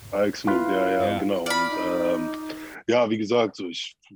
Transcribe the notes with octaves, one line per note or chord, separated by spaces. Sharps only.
E4 F4 B4 F5
D5 B5 F6
D#4